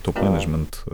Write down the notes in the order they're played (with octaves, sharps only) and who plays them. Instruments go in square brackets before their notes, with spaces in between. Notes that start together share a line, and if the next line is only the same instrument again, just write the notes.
[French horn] G2 [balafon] A#3 D4 F4 A#4 D#5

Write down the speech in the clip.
топ-менеджмент